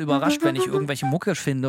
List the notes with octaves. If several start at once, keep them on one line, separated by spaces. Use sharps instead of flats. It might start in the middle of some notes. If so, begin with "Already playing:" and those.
C#4
D4
E4
F#4
G4
G5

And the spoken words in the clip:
überrascht, wenn ich irgendwelche Mucke finde